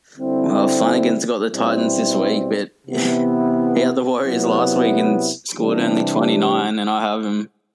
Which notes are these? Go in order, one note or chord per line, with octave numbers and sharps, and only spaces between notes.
D3 G3 C4 E4
B2 G3 C4 E4
C3 E3 B3 E4
C3 F#3 B3 E4
C3 E3 G3 D4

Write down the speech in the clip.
Well, Flanagan's got the Titans this week, but he had the Warriors last week and scored only 29, and I have him.